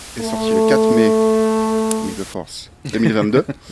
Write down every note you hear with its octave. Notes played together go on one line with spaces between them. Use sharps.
A3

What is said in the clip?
est sorti le 4 mai, May the Force 2022, Ça